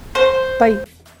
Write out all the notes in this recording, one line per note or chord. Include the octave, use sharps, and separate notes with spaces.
C5